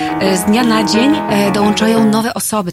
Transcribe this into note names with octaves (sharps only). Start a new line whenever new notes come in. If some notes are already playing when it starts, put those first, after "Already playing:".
Already playing: D#3 F#5
E2
G#3
E2
D#3
E2
G#3
E2
C#3
D#2
F#3 G#5
A3 C5
C#3